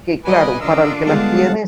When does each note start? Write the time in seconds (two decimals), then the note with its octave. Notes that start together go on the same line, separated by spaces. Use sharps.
0.24 G3 B4 D5 D#5 G#5
0.61 D3 D4 F4 A#4 D#5 E6
1.07 G3 G#3 B3 A4 F5 F#5 A5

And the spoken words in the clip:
que, claro, para el que las tiene